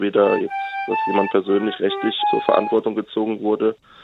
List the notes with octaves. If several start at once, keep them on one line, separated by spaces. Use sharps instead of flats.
A5
G5
A5
F#4
G4
G#5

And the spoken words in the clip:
Weder jetzt, dass jemand persönlich rechtlich zur Verantwortung gezogen wurde,